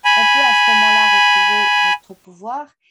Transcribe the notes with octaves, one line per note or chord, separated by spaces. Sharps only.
G#5 B5